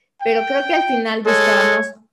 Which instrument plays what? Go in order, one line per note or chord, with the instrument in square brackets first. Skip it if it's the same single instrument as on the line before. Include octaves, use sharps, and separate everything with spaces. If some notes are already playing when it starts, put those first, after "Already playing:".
[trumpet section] G5
[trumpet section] G#3 A4 [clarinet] C#5